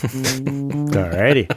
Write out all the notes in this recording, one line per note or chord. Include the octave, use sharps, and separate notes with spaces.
C3
C#3
D3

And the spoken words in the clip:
Alrighty.